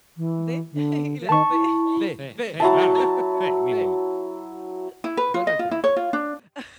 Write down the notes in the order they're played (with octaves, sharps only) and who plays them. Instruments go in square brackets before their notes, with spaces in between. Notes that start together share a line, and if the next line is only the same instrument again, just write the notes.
[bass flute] E3
D3
[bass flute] D#3 [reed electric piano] A5 C#6
[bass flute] E4
[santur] F#3 E4 A5
[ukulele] E4
B4
F4
D#5
F4
E4
C#5
F4
D4